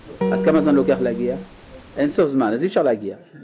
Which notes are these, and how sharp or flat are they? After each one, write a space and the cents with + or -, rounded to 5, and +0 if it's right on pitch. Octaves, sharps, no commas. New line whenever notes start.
F#3 +35 A#4 +35